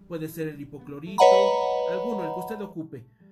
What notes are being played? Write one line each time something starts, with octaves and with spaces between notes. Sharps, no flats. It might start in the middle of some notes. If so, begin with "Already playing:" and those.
B4 C#5 D#5 F#5 A#5 B5